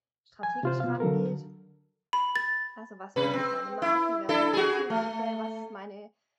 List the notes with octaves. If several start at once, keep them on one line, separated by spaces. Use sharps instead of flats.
G#5
C3 F4 C5
B2 F5
D3 F#3 A4 A#4
B5
A6
C3 B4
C4
E4
D4 E4 A4
F#4 G#4
A3